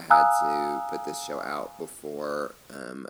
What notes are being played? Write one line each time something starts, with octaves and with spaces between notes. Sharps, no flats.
F5 G#5 A#5 D#6 E6 F#6